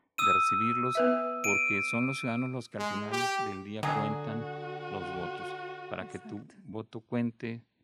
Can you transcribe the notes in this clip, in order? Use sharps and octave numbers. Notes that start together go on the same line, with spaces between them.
D#6 E6 D#7
B3 B4 E5
D7 D#7
G#3
G4
D3 F#3 F#4 G#4